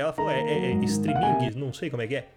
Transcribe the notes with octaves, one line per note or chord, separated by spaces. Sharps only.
D#3 A#5
A#3
F#3
G#2
D#3
A#3 F5
F#5
C3 G#5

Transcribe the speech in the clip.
Ela falou, é, é, é streaming, não sei como é que é.